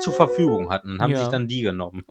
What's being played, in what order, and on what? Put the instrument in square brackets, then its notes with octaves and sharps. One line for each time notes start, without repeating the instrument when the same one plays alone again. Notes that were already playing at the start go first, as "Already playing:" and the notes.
Already playing: [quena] F#4
[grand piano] C5
B4
A4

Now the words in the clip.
zur Verfügung hatten und haben Ja. sich dann die genommen.